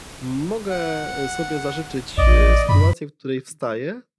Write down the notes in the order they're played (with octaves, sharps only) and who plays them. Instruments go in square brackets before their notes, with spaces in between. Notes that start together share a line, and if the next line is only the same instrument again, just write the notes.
[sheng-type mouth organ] F#5
[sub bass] A1 [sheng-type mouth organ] D5 D#5
[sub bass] F#2 [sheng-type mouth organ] B5